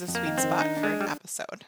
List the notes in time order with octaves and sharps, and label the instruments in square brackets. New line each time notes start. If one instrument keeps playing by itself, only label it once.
[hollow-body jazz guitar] F2
[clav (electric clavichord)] A#3
[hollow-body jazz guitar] D#3
[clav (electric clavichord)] C4
[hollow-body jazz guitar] D#3
[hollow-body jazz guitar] D4 [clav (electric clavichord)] D#4
[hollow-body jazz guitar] D4
[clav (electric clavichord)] G#3
G3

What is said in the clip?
a sweet spot for an episode.